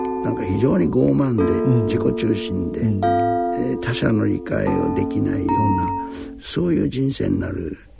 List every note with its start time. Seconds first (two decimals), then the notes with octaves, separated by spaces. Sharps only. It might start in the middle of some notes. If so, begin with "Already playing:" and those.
Already playing: C4 F#4 A4 A5
1.38 A#3 F4 A4
3.03 C4 F4 A4 F5
4.67 A#3 C#4 A4 A5
5.49 A#5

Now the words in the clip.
なんか非常に傲慢で自己中心で、うん、えー、他者の理解をできないような、うん、そういう人生になる